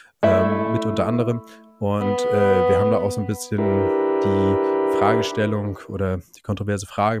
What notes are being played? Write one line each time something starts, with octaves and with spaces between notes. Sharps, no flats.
A3 E4 E5
B3
D4 E4 G4 A#4 B4